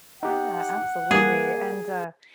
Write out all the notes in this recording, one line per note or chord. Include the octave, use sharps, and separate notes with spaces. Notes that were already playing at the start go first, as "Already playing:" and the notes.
D#4 G4 F#5
E3 G3 A#3 G#4